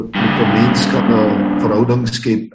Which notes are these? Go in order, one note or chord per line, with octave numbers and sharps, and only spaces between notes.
G2 C#3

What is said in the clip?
met 'n mens kan 'n verhouding skep.